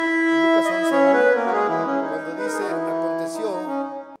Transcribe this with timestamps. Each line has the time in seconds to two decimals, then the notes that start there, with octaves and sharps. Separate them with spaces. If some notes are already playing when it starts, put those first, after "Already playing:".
Already playing: E4 E5
0.65 D#5
0.70 E4 E5
0.91 C#4 C#5
1.13 B3 B4
1.35 A#3 A#4
1.46 F#4
1.52 G#3 G#4
1.68 E3 E4
1.85 C#4
2.01 D#4
2.38 B4
2.46 A#4
2.53 G#4
2.60 F#4
2.67 E3 E4
3.34 D#4
3.51 D#4
3.67 C#4